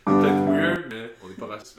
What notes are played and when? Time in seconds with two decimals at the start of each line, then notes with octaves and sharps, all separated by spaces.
0.07 G2 D3 G3 B3 D4 D6
0.27 F#5
0.47 E5